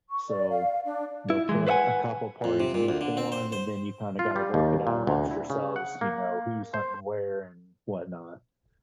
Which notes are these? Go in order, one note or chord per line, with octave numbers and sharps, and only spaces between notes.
C#6
D5
F5
D4
E4
E3 G#3
B4 C5 E5 F#5 G#5
F2
C3
A#2
D2
D3
C4
C5
C5
F4
G3
D#2
A#2
D2
E4
C#3
F#5
A#3
C5